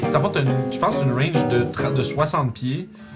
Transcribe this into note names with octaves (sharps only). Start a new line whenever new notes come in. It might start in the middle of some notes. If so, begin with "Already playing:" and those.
G#2 D#3 G3 A#3 D#4
B2 G#3 C4
D#2 C#3 F#3
F#2 D#3 G3 B3
C#3 E3 G#3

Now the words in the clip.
C'est en fait, une, je pense, une range de, tra- de 60 pieds.